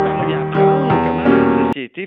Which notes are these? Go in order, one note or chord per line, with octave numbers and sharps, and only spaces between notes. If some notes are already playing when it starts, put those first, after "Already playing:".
Already playing: D#2 D#3 G3
D#2
D#3 G3
E2
B2 G3 A#3 C#4